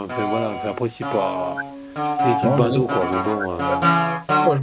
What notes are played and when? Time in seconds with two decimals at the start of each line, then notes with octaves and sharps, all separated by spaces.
0.09 B2
1.02 C#3
1.96 D3
2.19 C#3
2.43 A2
2.89 C#3
3.01 B2
3.12 A2
3.24 A2
3.59 C#3
3.82 C#3 E3
4.29 D3 F#3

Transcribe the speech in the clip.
Enfin, voilà. Enfin, après, c'est pas. C'est des trucs Non, mais- quoi. Mais bon. euh, Moi, je